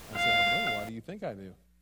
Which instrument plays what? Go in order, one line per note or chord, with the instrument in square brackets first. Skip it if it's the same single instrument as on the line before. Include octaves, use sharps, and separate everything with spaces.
[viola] F5